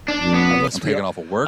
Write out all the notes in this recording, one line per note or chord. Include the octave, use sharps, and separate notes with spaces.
D4
F2
B3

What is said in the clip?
unless I'm taking are- off of work.